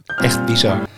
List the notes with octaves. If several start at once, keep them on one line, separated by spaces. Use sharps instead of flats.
G6
A#2 G3 C4 F6
A2 G3